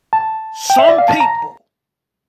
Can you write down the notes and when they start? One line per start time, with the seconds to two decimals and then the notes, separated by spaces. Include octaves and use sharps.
0.13 A5
0.70 G5
0.78 E5
0.89 D5
0.98 F5
1.08 A5
1.20 A#5